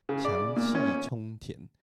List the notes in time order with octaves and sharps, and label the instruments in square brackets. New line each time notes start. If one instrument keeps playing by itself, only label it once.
[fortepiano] C#3
D5
A#2
C#4